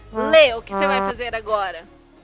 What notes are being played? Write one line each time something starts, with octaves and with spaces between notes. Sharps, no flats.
A3
G3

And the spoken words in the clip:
Lê, o que você vai fazer agora?